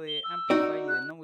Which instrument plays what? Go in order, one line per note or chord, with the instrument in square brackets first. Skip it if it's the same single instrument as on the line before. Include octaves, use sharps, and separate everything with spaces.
[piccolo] G7
E6
[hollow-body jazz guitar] D#4 F#4 D5
[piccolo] F#6